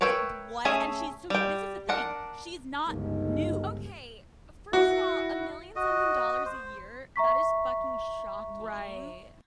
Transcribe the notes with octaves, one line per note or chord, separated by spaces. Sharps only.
A#4 B4 C#5 E5 G5
A3 C#4 G#4 E5
G3 G5
D4 A#4 F#5
G1 C#2 D#4
E4 F#4
F#4 D#5
C5
E5 A#5 C#6 B6